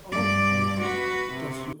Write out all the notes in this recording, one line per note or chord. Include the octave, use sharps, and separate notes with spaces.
G2 D5
F#4 B4
C3